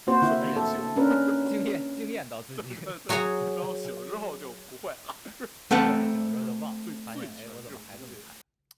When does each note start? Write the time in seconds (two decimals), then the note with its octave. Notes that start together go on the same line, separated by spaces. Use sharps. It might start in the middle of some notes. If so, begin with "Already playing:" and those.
0.07 A#3 C4 F#4 C5
0.22 D3 E4
0.56 A4
0.96 C#4 D4 A#4 B4
3.09 F#3 F#4 G#4 C#5 A#5
5.71 A3 C4 A4 B4 F#5